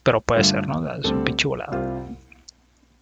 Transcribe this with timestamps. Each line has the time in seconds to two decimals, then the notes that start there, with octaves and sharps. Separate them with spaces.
0.36 G2 D3 A3 F4
1.04 D2 D3 G3 C4 A4
1.72 C2 C3 G3 F4 C5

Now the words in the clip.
pero puede ser, ¿no? Es un pinche volado.